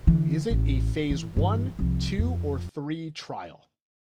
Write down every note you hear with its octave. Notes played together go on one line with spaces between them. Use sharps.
D3 E3
A1
E3
G2 E3
C2 F3
F2